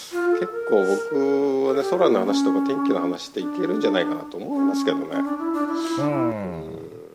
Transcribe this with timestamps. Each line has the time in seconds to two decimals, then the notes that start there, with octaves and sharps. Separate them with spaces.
0.12 F4
0.31 A4
0.51 A#4
1.66 A4
1.81 G4
1.94 F4
2.08 A#3
2.24 C#4
3.38 D4
4.53 C#4
5.11 C#4
5.24 D4
5.39 E4
5.54 D4
5.68 E4
5.78 F4
5.82 E4
5.97 D4
6.11 E4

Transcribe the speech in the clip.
結構僕はね空の話とか天気の話っていけるんじゃないかなと思いますけどね。うん。